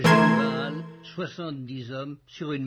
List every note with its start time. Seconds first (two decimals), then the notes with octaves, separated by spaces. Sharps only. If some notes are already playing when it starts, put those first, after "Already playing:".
0.04 E3 A3 A#4 C6 G#6 E7